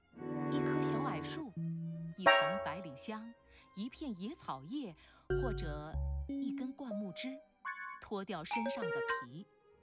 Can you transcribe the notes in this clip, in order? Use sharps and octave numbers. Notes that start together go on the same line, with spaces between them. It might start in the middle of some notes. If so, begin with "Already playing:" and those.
E2 D3 F#4
E3
C#5 E5 G5 A#5
G#1 C#3 F#4 F6 G6
C#2
C#4
D#5
C6 C#6 F#6 G#6 A6 C#7
G#5 A#5 D7
C#5
A#4
C6 G6 A#6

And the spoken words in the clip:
一棵小矮树，一丛百里香，一片野草叶，或者一根灌木枝，脱掉身上的皮。